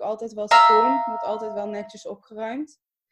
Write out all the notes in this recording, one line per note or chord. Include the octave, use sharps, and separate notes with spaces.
E5 F5 A#5 E6